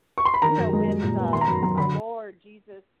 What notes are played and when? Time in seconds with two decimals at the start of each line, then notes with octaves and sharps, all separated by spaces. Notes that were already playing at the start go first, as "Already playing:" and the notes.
0.18 C#6
0.25 C6
0.34 B5
0.42 D#3 A#5
0.58 F#2
0.73 G#3
0.88 G3
1.03 A#2
1.17 B3
1.33 D#3 C6
1.41 A#5
1.47 F#2 B5
1.62 F#3 A#5
1.78 D3 B5